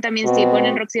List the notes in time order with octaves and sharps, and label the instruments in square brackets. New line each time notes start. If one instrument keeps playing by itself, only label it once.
[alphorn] B2 [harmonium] B3 C4 F#4